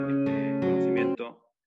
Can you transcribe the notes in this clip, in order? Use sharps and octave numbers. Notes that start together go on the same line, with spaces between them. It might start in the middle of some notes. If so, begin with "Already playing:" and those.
Already playing: C#3 C#4
A3
F#3
C4